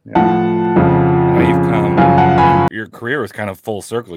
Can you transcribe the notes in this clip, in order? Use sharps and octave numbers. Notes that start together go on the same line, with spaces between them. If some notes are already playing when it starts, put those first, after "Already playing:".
A2 F3 F#5 A5
F2 C#3 F3
F2 C#3 F3
F#2 C#3 F3 F5 G#5
F#5 A5
G#5 B5